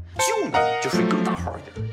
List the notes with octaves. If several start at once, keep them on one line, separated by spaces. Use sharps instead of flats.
C5 A5 C#7
A#4 D#5 F5 F#5 A#5
F3 F#3 A3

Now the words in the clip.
鹫呢就属于更大号一点。